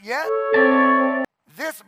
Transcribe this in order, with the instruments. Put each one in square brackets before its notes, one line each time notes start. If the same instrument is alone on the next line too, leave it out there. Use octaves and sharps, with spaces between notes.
[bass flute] A4 [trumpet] C#5
[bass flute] C4 [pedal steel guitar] D5 E5 A5